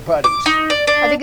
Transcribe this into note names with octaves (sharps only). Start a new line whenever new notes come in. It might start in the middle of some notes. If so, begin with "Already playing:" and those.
D6
D#4
D5
D4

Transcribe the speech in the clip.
buddies. I think